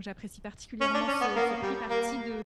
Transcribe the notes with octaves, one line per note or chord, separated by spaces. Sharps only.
C#4
D4
C#4
B3
A#3
G3
A#3